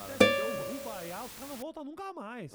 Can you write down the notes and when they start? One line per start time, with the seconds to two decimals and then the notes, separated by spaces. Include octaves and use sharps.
0.20 C#5 D5